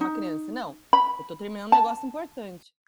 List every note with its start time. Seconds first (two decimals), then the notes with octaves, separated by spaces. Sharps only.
0.01 D#4
0.93 B5
1.72 A5